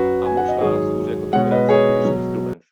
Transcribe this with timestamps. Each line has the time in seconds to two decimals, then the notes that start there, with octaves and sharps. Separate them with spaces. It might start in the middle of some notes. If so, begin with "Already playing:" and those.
Already playing: F#2 F#3 F#4 B4
0.26 G#5
0.37 F#5
0.48 D#5
0.60 G#2 D#3 F#3 G#4 C#5
1.33 B2 G#3 C#5 F#5
1.51 B4 D#5
1.69 G#4 C#5
2.05 B2 F#3